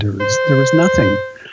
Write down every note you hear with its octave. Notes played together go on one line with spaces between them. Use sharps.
C5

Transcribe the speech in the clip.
There was there was nothing.